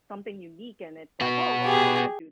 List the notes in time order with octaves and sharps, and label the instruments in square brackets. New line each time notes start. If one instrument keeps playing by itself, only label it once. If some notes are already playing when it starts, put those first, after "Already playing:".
[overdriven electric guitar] B3 F#4
[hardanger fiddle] G4 G#4